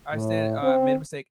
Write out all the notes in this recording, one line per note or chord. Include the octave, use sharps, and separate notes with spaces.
A2
C4